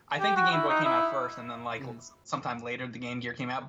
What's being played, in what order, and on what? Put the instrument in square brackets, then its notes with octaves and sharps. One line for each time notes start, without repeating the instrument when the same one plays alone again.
[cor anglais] G4
F#4
E4
D#4
E4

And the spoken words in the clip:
I think the Game Boy came out first, and then like mm. sometime later the Game Gear came out.